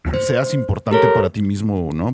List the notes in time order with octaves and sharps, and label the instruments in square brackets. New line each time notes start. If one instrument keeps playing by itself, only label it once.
[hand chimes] C5
[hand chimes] G4 A4 C#5 [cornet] A#4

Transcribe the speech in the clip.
seas importante para ti mismo, ¿no?